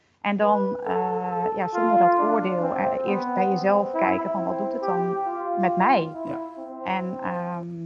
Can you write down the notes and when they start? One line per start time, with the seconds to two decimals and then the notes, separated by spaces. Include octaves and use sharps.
0.42 B4
0.86 A4
1.30 A4
1.74 F4
2.18 D4
2.62 C4
3.06 B3
3.50 C4
3.95 E4
4.38 C4
4.82 G4
5.26 F4
6.14 E4
6.58 C4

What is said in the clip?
en dan eh, ja, zonder dat oordeel eerst bij jezelf kijken van wat doet het dan met mij. Ja. En ehm,